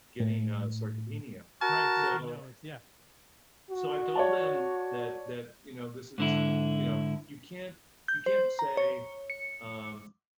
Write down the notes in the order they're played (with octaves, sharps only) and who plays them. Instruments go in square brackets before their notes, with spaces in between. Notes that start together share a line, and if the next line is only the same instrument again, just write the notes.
[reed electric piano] A2
[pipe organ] F#4 A#4 [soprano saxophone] A5
[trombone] F#4
[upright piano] C#5 D5 A5
[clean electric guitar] G#2 D3 E4
[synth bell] G6
C5
A#5
C#5
C#7